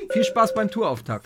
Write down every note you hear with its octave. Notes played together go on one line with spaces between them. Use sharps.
C5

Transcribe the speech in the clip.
Viel Spaß beim Tourauftakt.